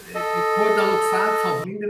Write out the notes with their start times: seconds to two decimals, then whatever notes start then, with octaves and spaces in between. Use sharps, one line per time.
0.15 A4 D#5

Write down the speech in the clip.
uh, ik hoor dan ook vaak van vrienden